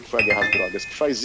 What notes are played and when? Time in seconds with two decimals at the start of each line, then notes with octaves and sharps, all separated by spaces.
0.19 D#7
0.30 C7
0.41 A6
0.53 D#7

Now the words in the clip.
que foi a guerra às drogas que faz